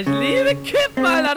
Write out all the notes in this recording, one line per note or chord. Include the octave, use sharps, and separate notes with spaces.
C#3
C4